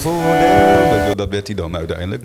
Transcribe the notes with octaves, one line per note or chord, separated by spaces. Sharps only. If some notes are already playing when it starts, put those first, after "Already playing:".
E3 D4 F#5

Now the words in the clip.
vol voordeel. Weet je wel, dat werd hij dan uiteindelijk.